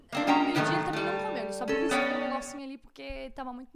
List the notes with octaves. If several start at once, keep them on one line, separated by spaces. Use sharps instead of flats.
A#3 C4 D4
G#3 A#3 C#4 G5 A#5
A2 C3 D#3 E3 F#3 A3
G3 A3
C#4 A4
B3 C#4 C#5 D5 G5